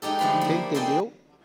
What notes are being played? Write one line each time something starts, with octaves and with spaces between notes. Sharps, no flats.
G#3 D#4 G4 A4
D3 F3 A3 B4 C6
A#3 E4
G#4 A4 C5 D#5 G5